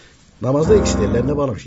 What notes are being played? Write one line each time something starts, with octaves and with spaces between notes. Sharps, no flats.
C2 F2 A#2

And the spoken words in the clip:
Namazda ikisi de ellerine bağlamış.